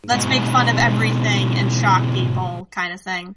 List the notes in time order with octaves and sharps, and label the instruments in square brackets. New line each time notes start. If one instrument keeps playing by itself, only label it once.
[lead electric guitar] G#2 B2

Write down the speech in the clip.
Let's make fun of everything and shock people, kind of thing.